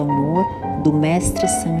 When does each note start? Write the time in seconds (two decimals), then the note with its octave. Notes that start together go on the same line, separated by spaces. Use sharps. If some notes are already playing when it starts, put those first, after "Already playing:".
Already playing: C#2
0.09 B2 G3 B3 A#5
0.35 F#1 A#5
0.62 F#2 C#3 G5
0.89 F#2
1.16 D3 G3
1.36 E5
1.43 D2 F#5